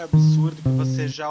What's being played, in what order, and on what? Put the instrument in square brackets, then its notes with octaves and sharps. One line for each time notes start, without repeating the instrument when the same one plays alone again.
[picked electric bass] D#3
C3